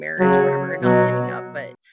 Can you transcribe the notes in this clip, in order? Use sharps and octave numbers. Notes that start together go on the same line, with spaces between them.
C#3 F#3
B2 F#3